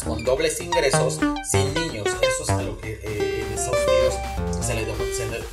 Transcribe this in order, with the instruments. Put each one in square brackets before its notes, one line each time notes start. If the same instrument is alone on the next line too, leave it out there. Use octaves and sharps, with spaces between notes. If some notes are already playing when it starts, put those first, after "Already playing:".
[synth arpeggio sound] D#2
D7
A#5
D#3
D4
G5
G2
B4
F#4
C5
G2
[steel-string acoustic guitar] G4
F4
D5
C5
G5
F2
A#2
G4
G4